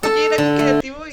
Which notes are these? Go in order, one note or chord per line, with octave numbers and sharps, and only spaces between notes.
A4
D3
A3